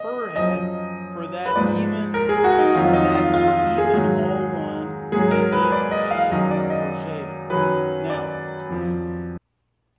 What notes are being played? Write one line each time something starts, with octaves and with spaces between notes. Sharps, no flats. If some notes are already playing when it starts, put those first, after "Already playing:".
Already playing: D#5
F#2 F3 D#5
B4
G#2 F3 D5
A#4
G#4
F#4
D#4
F2 D#3 F#3 F4
D#4
F4
F4
F4
G#4
G#2 D#3 F#3
G#2 F#3 G#4
A#4
B4
D5
D#5
F5
F#2 D#3 F#3 D#5
D5
D#5
F#2 D#3 F#3 B4
D5
F2 F3